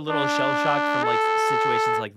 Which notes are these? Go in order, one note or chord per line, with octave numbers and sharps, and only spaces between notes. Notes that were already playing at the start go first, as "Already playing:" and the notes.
D4
A4